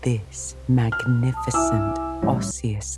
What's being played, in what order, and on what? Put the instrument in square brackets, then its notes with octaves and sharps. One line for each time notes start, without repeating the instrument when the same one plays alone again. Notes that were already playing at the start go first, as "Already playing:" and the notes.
[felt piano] F6
[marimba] A5 D#6
[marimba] E4 E5 [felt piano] G#5 D6 E6
[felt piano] A1 [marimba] G3